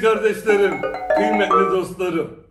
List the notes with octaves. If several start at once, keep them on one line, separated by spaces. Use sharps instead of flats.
C5
D4 G5
G5
A4 C5
F#5
D#5
D#4 F#5
G5
F#4 A#4 D6